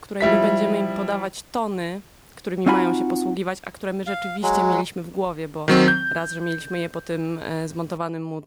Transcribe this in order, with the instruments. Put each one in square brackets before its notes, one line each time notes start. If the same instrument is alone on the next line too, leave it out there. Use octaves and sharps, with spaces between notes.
[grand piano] F3 G3 E4 B6
[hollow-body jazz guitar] C4 D#4 F4 F#4 G#5 B5
[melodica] F5
F#3 G#3
[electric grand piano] D#3 F#3 C4
G6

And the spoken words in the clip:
której my będziemy im podawać tony, którymi mają się posługiwać, a które my rzeczywiście mieliśmy w głowie, bo raz, że mieliśmy je po tym zmontowanym